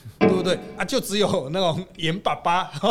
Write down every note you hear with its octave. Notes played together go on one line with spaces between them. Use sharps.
F#2 A2 D3 G#3